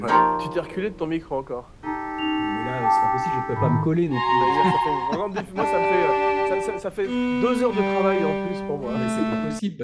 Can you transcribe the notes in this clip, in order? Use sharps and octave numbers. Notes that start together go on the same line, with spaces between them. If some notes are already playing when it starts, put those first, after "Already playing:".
F3 A#3 D#4 F4 G4 C#5
D#4 G4 A4
C#4 D#4 F7
G5 A5 D6
A2 D#3 B5
F#4 G#5 A#5 C6
D4 G4
B3
G3
A3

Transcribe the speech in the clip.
Ouais. Tu t'es reculé de ton micro encore. Non, mais là, c'est pas possible, je peux pas me coller non plus. Mais hier, ça fait vraiment diff- moi ça me fait euh, ça, ça- ça fait deux heures de travail en plus pour moi. Mais c'est pas possible.